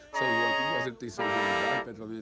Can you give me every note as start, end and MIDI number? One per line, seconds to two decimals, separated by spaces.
0.14 0.84 61
0.14 0.84 68
0.14 0.84 73
0.14 0.84 75
0.14 0.84 82
1.19 1.80 55
1.19 1.80 58
1.19 1.80 64
1.19 1.80 69
1.19 1.80 77
1.19 1.80 82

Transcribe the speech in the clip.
São João aqui, Juazeiro tem São João do Bairro, Petrolina